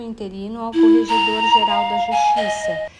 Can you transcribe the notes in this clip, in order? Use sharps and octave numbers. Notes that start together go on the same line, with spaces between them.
E4
A#5
F5
G#5
D#5